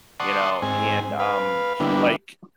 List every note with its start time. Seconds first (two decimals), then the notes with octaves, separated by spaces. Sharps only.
0.20 D5 F#5 A5 C6 C#6 D#6
0.62 G#2 C4 G#5
1.19 B4 F5
1.80 D3 G3 A#3 B3 D4 E4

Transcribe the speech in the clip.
you know and um like